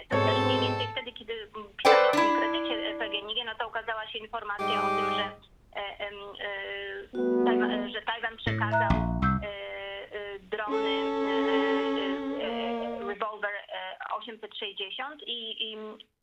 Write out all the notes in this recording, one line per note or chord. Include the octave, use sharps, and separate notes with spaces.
G#2 B2 G#3 C4 A4 C#5
A4 B4 C5 D5 F#5 G5
D4 E4
G#2 G3 G4 G#4 D#5
G3 A3 B3 F#4
A2
E5 A#5 F#6
A#1
C2 E6 G6
C#4 A4
A#3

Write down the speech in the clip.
też mniej więcej wtedy, kiedy pisano o tym kredycie PGNiG, no to ukazała się informacja o tym, że, że Tajwan przekazał drony e, e, e, Revolver e, 860 i, i,